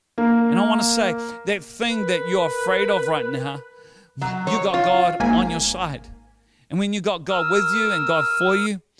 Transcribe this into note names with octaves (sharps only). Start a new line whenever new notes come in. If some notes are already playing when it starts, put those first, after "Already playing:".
A#3
A#4 B4
F#3
C#5
F4
G#1 A#3 G#5 B6
A#4 D#6 E6